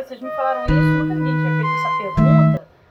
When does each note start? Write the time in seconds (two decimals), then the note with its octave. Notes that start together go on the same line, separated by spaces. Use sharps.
0.24 D#5
0.68 D#3 B4
1.20 B4
1.63 C6
2.17 D#3 A3 E5